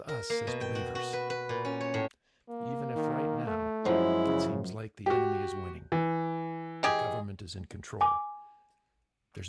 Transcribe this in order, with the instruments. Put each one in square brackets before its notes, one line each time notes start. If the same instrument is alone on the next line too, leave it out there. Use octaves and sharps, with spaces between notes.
[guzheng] A#4
A#3
B2
G5
F#4
F#4
B4
B4
A#2
C#4
C#5
A2
[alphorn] A#3
[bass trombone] D#3
A3
[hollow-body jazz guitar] F#2 F3 [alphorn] G#3 [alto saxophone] E4
[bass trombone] C#3
[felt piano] F#4 G4
E3
[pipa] G#3 G4 G#4
[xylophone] G#5 D6